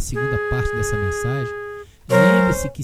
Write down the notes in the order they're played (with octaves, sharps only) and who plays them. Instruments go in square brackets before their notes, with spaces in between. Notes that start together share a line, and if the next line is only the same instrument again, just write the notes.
[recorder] G#4
[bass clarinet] F#3 [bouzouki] C#4 [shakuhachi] A#4 [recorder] C5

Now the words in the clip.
segunda parte dessa mensagem, lembre-se que